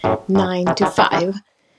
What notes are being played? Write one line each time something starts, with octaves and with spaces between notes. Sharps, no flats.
F#2 A2
G2
C3 E3
D#3 F#3
D#3 F#3
E3 G3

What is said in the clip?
9 to 5.